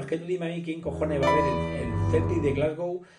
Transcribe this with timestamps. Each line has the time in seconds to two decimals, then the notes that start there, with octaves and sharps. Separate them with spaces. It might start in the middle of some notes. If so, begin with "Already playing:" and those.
0.85 E2
1.23 D5 B5
1.85 G1 E2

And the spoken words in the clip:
Es que tú dime a mí quién cojones va a ver el, el Celtic de Glasgow,